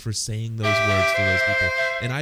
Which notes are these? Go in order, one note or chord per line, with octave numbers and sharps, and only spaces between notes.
G4 E5
E5
C5
E5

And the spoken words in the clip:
for saying those words to those people. And I